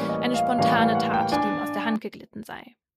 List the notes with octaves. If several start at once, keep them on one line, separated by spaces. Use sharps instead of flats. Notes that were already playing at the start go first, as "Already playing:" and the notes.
Already playing: A2 E3 G3 A#3 C#4 D5
D#5
F5
A2 E3 G3 A#3 C#4 F5
F5
F#5
G5
D4 G#5